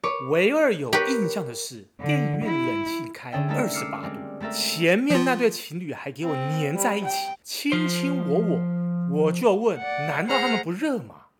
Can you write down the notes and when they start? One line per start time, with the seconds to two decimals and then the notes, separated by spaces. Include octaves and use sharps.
0.04 B4 C#5 D6
0.93 G4 A#4 B4 C#5
2.00 D3
2.44 E4
3.32 D3 C#4 G#4 A4 E5 G5
3.48 G#3 A3 D#4 A4 A#4 E5
3.74 D6 E6 F6 C7 C#7
4.03 G3 G#3 C4
4.40 A3 C4 A4 A#4 E5
5.10 F3 F4
6.24 C4
6.75 G3
7.04 G5
7.72 F3 C5
9.78 D5 F#5
10.26 G#4 C5 F#5 A#5 F6